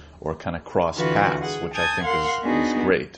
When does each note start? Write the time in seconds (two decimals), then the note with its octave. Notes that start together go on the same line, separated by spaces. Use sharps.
0.95 D3 E3 F4 F#4 B4
1.40 G#4 F#5
1.73 G#5 A5 D#6 G6 G#6
2.03 A#4 F5 F#5 C6
2.43 B3 D4 D#4 F#4 G#4